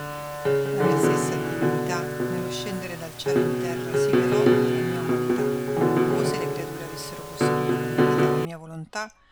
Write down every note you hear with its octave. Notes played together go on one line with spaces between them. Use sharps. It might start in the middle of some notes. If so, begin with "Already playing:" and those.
Already playing: D3
C#3
C#3
D3
C#3 E3
C#3
B2 D3
B2 D3
B2
C#3
B2
C#3
B2
C#3
B2
C#3
B2
B2
C#3
C#3
E3
B2 D3
B2
C#3
D3
C#3
B2 D3
B2
B2 D3
B2 D3